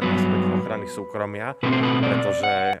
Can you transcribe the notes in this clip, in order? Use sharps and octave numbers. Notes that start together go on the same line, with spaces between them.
G2 F#3 B3 B4
B2 A3 C4 B4
C5
B4
D5
F#5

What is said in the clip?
ten aspekt ochrany súkromia, pretože